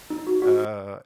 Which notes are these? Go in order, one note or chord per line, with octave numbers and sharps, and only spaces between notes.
D#4
F#4
F#4